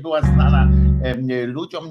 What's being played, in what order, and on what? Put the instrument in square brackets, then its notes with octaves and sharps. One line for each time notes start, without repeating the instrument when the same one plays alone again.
[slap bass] C#2 F#3